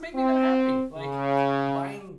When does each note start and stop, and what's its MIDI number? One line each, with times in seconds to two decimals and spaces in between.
0.15 0.84 60
0.96 1.94 49